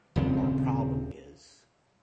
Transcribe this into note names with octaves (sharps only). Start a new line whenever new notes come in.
D#1 C#3 C4